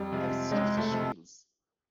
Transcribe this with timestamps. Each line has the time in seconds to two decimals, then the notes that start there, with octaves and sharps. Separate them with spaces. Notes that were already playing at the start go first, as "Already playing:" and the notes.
Already playing: F2 G3
0.12 C3 F3 G#3
0.51 F2 G#3
0.77 A3
0.91 C3 F3 G#3